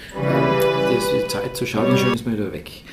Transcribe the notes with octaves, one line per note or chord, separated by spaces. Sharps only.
C#3 E3 G3 B4
B2 G3 C#5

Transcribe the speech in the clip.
Ähm, die Zeit zu schaut und schon ist man wieder weg.